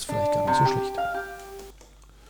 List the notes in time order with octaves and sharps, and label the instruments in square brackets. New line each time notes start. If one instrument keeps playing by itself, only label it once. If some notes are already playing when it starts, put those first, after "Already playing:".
[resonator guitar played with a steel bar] D4
C3
G4
F5
G4